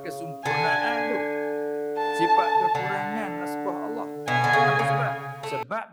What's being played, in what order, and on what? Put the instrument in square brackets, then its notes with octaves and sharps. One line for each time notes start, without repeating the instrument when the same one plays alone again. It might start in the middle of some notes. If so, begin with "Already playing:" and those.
Already playing: [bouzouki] C#3
[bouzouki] D3 [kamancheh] G#5
[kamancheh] A5
[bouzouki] D3
[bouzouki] B2 [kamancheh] G#5
[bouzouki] D3
C#3
C#3
A3